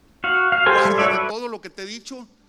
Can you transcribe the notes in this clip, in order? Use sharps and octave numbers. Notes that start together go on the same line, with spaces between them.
F#4 F5
F5
G4 A4 C5 G#5
G3
F#4 A4 C#5 D5 E5
B4